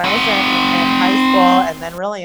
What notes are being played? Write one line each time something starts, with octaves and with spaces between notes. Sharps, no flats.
C4 F#5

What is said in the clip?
I was in in high school and then really